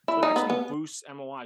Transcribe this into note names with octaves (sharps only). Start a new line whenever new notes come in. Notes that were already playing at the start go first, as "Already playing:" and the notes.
E4
D#4
B3
B3